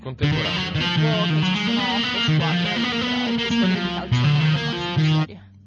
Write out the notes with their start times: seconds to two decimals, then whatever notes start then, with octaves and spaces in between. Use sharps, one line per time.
0.23 D3
0.32 D#3
0.45 F3
0.57 F#3
0.76 D#3
0.81 F3
0.97 D#3
1.14 F3
1.30 D#3
1.42 F#3
1.54 G#3
1.67 A#3
1.79 B3
1.91 A#3
2.03 B3
2.15 A#3
2.28 D#3
2.40 D#3
2.52 F3
2.65 G#3
2.76 A#3
2.84 B3
2.92 A#3
3.01 B3
3.26 A#3
3.38 A#3
3.51 A#3
3.63 F#3
3.75 F3
4.12 B2
4.24 D3
4.40 D#3
4.56 A#3
4.72 F3
4.97 D#3